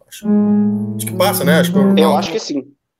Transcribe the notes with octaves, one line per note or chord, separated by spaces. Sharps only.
A2 G#3
F#3
A#2 F3
G3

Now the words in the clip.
Acho, acho que passa, né? Acho que eu, eu acho que sim.